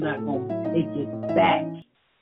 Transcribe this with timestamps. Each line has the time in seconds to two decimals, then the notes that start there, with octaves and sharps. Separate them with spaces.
0.02 A2 G#4
0.17 A2 A3 A4
0.33 A2 F#4
0.49 F#3 E4 E5
0.65 A2 D#4 D#5
0.81 A2
0.97 A2
1.13 A2
1.23 D#5
1.29 E3 E4 E5
1.44 C#4 E5
1.50 D#4 D#5
1.61 E3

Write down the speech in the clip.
not going to take it back.